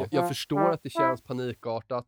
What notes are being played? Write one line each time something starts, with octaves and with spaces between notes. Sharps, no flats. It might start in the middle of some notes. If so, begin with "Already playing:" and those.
F3
G3
E4